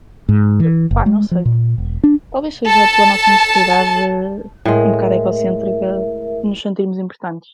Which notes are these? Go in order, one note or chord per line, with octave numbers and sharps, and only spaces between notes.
G#2
E3
F#1
G#3
F3
A#2
E1
D4
A4 A5
A2 G#3 A#4 E5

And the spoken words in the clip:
pá, não sei. Talvez seja pela nossa necessidade de- um bocado egocêntrica de nos sentirmos importantes.